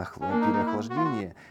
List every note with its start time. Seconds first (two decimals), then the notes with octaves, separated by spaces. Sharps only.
0.21 C#4
0.30 A#3 D4
0.41 D#4
0.53 D#4
0.66 E4
0.90 F#4
0.96 F4
1.04 F#4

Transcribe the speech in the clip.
переохлаждения